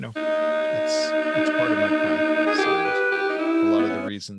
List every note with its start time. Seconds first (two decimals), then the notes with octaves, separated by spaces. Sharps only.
0.16 D#4
2.47 G#4
2.58 G4
2.85 B4
3.12 G4
3.30 D#4
3.39 E4
3.79 B3
3.89 C#4